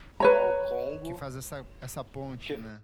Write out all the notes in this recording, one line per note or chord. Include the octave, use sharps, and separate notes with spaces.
B4 C#5 A#5